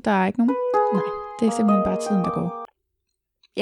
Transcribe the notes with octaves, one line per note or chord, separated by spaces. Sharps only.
B4
G#4
C6
A#3
D#5
G5
D6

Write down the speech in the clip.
Der er ikke nogen. Nej. Det er simpelthen bare tiden, der går.